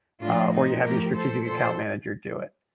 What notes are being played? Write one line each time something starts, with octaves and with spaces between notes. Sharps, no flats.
A2 F3 D4 F4
C4 D#4
A2 F3 G4 A#4
A4 C5
A#2 F3 A4 C5